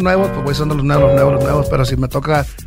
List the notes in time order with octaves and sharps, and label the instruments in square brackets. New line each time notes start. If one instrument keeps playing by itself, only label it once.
[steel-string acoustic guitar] A#2 F3 F#3
[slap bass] E1 [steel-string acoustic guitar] C#5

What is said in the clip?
nuevos, pues voy usando los nuevos, los nuevos, los nuevos, pero si me toca